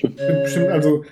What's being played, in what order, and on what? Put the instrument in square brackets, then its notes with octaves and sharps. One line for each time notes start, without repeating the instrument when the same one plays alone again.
[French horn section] C#3 [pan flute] C#5